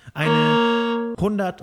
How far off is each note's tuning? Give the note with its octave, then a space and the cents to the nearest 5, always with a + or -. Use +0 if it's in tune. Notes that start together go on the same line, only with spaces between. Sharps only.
A#3 +0 C#5 +0